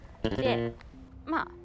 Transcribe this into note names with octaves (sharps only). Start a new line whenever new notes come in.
A2
G2
C3
A#2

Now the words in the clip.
たでまあ